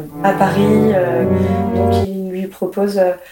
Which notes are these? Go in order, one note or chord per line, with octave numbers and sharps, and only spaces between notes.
D3 E3
G2
B2
B2
F#2 F#3 G3
A#3
F#2 F#3 G3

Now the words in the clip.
à Paris. donc, il lui propose